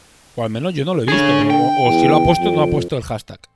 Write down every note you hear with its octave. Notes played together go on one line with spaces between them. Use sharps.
D3 G#4 C#5
G5
E2
F2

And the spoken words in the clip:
O al menos yo no lo he visto. pero- o, o si lo ha puesto, no ha puesto el hashtag.